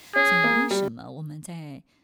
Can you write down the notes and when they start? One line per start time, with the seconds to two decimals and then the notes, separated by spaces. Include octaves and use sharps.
0.16 C#4 G#4
0.44 A#3
0.71 G3